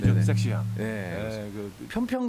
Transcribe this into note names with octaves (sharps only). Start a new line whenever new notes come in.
A2 F#3 D4